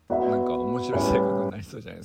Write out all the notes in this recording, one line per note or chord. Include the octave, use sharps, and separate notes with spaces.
B3 F#4 B4 E5
A2 G3 C#4 E4 B4